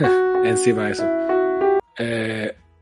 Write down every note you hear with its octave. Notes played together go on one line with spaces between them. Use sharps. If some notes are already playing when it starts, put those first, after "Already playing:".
F#4
F#4
E4
F#4
G4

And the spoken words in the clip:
encima de eso. Eh,